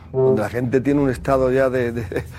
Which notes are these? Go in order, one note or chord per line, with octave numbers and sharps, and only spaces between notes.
C3